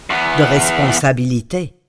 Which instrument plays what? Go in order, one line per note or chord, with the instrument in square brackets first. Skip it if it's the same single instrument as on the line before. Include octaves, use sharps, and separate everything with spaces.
[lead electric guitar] E2 B3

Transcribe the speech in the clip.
de responsabilité.